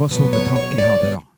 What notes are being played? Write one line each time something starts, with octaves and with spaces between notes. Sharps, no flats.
B2 F#3 B3 B4
C#5
C#5
D5
B3